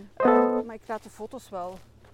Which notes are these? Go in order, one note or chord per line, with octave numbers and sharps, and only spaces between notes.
B3 A4 C5 D#5